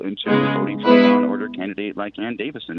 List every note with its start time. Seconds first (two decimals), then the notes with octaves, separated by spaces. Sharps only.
0.26 C#3 G#3 B3
0.84 G#3 B3 E4 B4